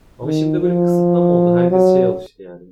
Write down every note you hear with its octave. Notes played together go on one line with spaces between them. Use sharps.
D#3
F3
F#3